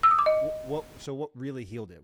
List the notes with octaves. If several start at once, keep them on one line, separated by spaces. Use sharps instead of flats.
E6
D#6
D6
D#5